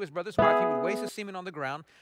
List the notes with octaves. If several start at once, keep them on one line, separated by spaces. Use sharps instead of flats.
B3 G#4 E5